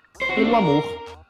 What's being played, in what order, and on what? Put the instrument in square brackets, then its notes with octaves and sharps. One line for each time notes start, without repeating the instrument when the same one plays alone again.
[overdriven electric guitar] C5
F#4
C4
D4
A#4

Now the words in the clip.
pelo amor